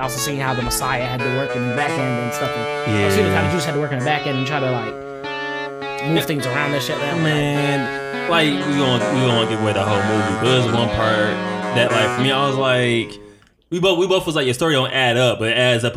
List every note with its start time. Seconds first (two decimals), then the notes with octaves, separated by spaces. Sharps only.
0.03 A2 D5
0.18 C#5
0.47 G#4
0.61 A4
0.81 G#4
1.00 A4
1.19 C#3 B4
1.48 B2
1.77 D3
1.87 E3
1.98 D3
2.34 A4
4.00 B2
4.08 C#3 F#4
5.24 D4
5.82 C#4
6.40 B2 E4
6.91 E4
6.98 D4
7.55 C#3 C#4
8.14 B3
8.33 A3
8.52 F#3
8.60 G#2
8.71 F#2
9.00 G#2
9.28 A2
9.87 F#3
10.44 A2 E3
10.56 G#2 F#3
10.66 F#2
10.73 G#3
10.78 G#2
10.88 F#3
10.98 E3
11.02 F#3
11.61 G#2
11.90 B2
12.18 G#2 G#3